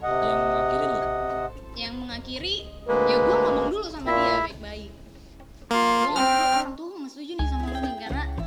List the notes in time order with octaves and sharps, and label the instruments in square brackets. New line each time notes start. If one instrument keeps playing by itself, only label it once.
[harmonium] C3 D#5 F#5
[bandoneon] D2 G#3 A#3 [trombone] B4
[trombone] A#2 [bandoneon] E4 E5
[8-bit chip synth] A#3 [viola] F4 C6
[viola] C4 [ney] G5 [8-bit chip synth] F6